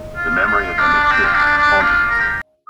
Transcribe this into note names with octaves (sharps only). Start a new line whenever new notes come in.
F4
F4
D4
D4
C4
F4
D4
D4
F4
A#4
G4